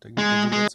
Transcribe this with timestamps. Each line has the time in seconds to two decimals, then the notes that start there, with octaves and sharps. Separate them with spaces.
0.18 G#3
0.52 G#3